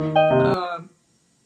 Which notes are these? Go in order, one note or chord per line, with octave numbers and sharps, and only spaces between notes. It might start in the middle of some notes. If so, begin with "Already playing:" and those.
Already playing: D#3
D#5 G5
C3